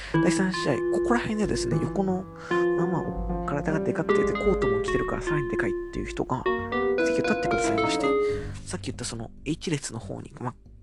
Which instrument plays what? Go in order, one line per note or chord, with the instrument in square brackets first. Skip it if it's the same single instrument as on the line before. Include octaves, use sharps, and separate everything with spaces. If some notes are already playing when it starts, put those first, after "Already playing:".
[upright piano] E3 [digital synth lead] E4
[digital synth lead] F4
[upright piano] E3
[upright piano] F3 [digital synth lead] F4
[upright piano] F#3
F3
F3
G3
[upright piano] G#3 [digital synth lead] G4
[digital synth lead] G#4
G4
F#4
F4
[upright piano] A#3 [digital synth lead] F#4
[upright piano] B3 [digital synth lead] G4
[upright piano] E4 [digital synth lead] B4
[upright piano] F4 [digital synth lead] B4
[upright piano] F4
[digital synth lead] A#4
[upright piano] E4
[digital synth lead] A4
[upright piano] D#4
C#4
[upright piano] D4 [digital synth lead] G#4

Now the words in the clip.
第3試合、ここら辺でですね、横の、まあまあ、体がでかくて、で、コートも着てるからさらにでかいっていう人が、席を立ってくださいまして、さっき言ったその H 列の方に、まあ、